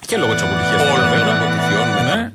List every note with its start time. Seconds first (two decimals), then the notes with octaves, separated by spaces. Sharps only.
0.14 A2 E3 B3 D5 F#5
1.58 D5 F#5